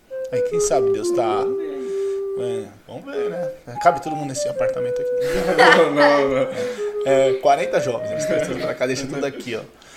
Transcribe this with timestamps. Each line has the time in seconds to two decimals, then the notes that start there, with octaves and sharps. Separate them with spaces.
0.10 C5
0.32 B4
0.51 G#4
0.72 G4
1.02 F4
1.23 F4
1.32 G4
3.14 G#4
3.34 C5
3.75 G#5
4.05 G5
4.35 D5
4.55 C5
4.75 B4
6.17 G#4
6.37 C5
6.57 B4
6.77 G#4
6.93 G#4
7.07 G4
7.23 G4
7.58 C5
7.74 C5
7.79 D5
7.98 D#5
8.60 D#5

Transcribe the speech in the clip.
Aí, quem sabe Deus tá... Vamos ver aí. É, vamos ver, né? Cabe todo mundo nesse apartamento aqui. Não, não, não. É, 40 jovens, eles trazem tudo pra cá, deixa tudo aqui, ó.